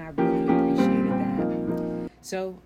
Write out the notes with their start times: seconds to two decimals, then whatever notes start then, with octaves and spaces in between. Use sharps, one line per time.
0.18 F3 A#3 C#4 G4
0.48 F3 A#3 C#4 G4
0.78 A#2 G3 C4
1.08 A#2 G3 C4
1.38 F3 A#3 D#4
1.67 F3 A#3 D#4